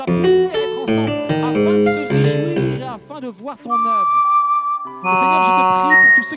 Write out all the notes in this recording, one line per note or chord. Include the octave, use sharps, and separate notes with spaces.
F2
F#4
A4
A2
D4
D#3
G#2
F5
C#2
D3
C2
D6
F#3 D#7
A#6